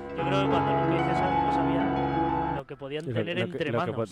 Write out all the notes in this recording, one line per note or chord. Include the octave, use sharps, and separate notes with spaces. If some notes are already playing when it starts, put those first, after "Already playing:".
Already playing: C#2
C#3 G#4
A4
C#2 G#4
E5
E3 E5
F#5
C#2 G#5
G#5
A5
C#3 A5
C#2 F#5
G#5
E3 G#5
A5